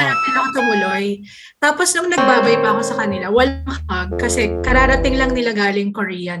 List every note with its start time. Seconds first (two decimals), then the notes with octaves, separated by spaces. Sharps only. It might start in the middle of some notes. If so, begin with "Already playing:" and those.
0.11 E6
0.58 G#5
2.18 A#3 C4 C5 C#5 C6 C#6
2.43 A#2 D#3 A4
3.38 D#2
4.11 F2
4.68 G1 E3